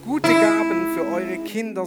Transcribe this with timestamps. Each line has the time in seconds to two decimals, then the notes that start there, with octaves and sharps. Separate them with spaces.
0.24 E4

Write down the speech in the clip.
gute Gaben für eure Kinder